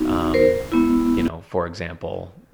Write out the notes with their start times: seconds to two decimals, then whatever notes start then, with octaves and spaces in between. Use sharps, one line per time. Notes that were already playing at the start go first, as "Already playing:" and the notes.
Already playing: B3 D#4 F#4
0.34 A#4 C5
0.72 G#3 B3 E4